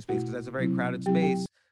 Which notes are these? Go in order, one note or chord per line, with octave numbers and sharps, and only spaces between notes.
B2 A3 E4 F#4 F#5
C3 F#3 C4 E4
C3 F#3 C4 E4 G4 G5
G4 G5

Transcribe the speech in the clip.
space because that's a very crowded space.